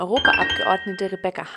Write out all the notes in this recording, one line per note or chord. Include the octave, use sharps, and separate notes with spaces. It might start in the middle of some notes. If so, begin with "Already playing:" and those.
G7
G6
E7
A#6
G7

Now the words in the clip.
Europaabgeordnete Rebecca